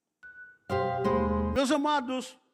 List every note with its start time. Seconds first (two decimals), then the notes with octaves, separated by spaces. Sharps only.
0.23 F#6
0.70 B2 G4 C5 F5
1.04 D#2 G#3 A#3 C5 B5